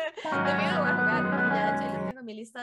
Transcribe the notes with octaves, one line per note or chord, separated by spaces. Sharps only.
D#4
G#2 D#3 F#3 C#4 F#4
C#4 F#4
G#3 C#4
B3
B3
B3
F#2 D#3 F#3 B3
G#3
C#4
B3
G#3 C#4
F#3